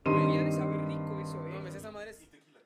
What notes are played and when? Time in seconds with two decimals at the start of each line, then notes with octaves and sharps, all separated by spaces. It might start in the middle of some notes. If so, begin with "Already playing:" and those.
0.06 G2 D#3 C4 D#5 C6 D#7